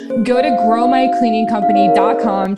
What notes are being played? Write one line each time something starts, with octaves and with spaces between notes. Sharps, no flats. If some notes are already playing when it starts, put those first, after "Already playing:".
Already playing: A#3 C#4 G#4
C5
F5
C4 D#4 F#4 F5
C4 D#4 G#4 F5
C#5
A#4
C5
D#5